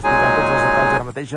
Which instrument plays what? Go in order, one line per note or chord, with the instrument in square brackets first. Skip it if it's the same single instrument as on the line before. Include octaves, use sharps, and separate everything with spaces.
[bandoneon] A#2 F#3 G#3 D#4 G#4 G#5